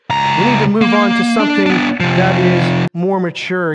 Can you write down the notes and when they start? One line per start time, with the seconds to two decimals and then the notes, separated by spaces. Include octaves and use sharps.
0.10 C#2 A#5
0.81 A#3
1.40 D4
1.66 B3 D4
2.00 C3 F3